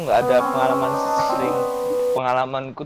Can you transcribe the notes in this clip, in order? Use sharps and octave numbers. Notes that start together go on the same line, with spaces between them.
B3
C4 C#4
C#4
D4
D#4
D4
C#4
C4
B3
B3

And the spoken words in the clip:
nggak ada pengalaman seling pengalamanku